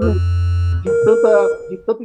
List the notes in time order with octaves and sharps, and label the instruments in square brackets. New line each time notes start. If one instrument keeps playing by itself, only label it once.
[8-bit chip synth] F2
A#4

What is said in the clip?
anos, de tanta, de tanta